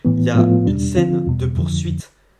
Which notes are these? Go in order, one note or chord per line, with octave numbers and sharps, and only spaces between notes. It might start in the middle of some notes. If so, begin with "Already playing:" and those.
A2 E3 B3
A2 F3 B3 F4
E2 B2 G3 D4
D3 F3 C4 F4
E2 B2 G3
F2 D3 F3